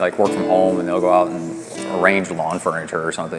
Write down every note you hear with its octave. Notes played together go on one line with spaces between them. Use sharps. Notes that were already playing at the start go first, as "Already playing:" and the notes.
E2 D3 A3 D4 E4
A2 G3 E4 G4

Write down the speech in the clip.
like work from home and they'll go out and arrange lawn furniture or something.